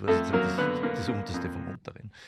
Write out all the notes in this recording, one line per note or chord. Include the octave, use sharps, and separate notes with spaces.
F2 A3 A4
F#3 A#3 A#4
D3 B3 B4
A#3
A#3
F2